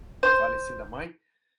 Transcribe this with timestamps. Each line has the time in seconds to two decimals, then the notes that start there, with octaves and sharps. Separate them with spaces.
0.23 C5